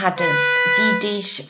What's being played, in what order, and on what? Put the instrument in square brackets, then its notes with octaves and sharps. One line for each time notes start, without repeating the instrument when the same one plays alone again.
[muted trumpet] B4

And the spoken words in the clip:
hattest, die dich